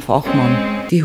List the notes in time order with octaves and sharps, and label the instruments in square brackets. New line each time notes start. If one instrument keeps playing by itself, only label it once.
[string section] G#3 C4 C#4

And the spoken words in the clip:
Fachmann. Die